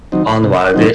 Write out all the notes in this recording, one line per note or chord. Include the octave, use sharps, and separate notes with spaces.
D#3 F#3 C4 D#4
C3
D#3 F#3 C4 D#4